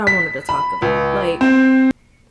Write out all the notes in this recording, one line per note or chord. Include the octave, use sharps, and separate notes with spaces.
B6
B5
C#2
C4